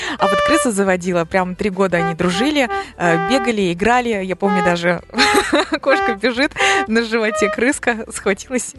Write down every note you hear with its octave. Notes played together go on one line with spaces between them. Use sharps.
D5
G4
G4
G4
G4
G#4
G#4
G4
G4
D#5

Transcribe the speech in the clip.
А вот крысу заводила, прям три года они дружили, э, бегали, играли. Я помню даже, кошка бежит, на животе крыска схватилась.